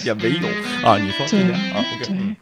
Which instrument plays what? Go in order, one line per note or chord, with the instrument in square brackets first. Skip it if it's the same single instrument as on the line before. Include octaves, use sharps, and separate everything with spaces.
[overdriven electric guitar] F3
G#3
B3
D4
E4
F3
C4
E4